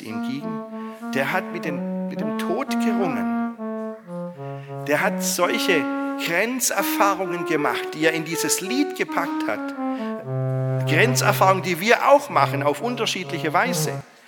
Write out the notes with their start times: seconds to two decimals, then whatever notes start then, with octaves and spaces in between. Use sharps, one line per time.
0.08 A#3
0.39 A3
0.69 A3
0.99 A#3
1.31 A3
1.65 F3
1.76 F#3
2.16 F#3
2.22 A3
2.68 A#3
3.03 C4
3.14 A#3
3.59 A3
4.05 F3
4.35 C#3
4.65 C#3
4.96 F#3
5.42 C#4
6.79 D#4
7.25 F4
7.58 A4
7.70 F#4
8.00 F#4
8.32 A4
8.62 F#4
9.08 D#4
9.16 C#4
9.27 D#4
9.54 C#4
9.76 C4
9.99 A3
10.22 C3
12.28 C3
12.73 C#3
13.19 C#3
13.65 F3
13.74 D#3
13.85 C#3